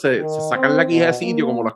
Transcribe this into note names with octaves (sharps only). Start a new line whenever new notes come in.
D#3
C4
B2
A#3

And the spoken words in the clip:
se, se sacan la quija de sitio como las